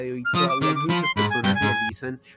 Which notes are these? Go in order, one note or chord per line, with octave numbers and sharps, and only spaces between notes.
F6
F3 D#6
D6
D#3 D6
D6
F3 B5
C6
G#2 B5
G#5
G2 G5
G#5
G#2